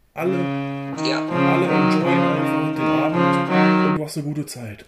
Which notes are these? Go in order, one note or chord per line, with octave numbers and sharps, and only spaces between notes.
C#3
D#3
C#3 F3
D#3 F#3
C#3 F3
D#3
D#3
C#3 F3
D#3 F#3